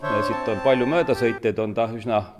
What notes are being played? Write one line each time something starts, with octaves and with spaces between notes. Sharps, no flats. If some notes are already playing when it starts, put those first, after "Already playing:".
D4 C5 C#5 E5
C4 A5
G4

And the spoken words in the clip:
siit on palju möödasõitjaid, on ta üsna